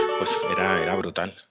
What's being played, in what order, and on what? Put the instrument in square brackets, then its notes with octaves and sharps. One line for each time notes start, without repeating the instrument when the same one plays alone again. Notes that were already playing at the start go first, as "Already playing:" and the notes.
Already playing: [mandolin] F#4 [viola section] A4
[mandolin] D5
A#4
D5
[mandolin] F#4 [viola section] G#4
[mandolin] F#4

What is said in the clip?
pues era, era brutal